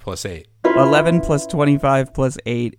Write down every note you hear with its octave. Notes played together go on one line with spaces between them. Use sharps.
C#4 E4 F4 B4